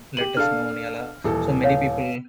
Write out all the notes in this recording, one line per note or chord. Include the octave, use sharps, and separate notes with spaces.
G4 D#7 F#7
D4 A4 F5 F6
D#1 E3 A4
C#5 F5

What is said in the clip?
let us know అని అలా. So many people